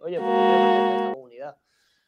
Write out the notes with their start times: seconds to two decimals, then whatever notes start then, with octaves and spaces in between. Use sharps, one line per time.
0.20 G#3 A#3 F#4